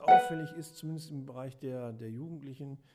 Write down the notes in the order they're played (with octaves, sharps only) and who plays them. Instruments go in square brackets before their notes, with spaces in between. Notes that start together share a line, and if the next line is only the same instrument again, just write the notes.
[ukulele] B4 F#5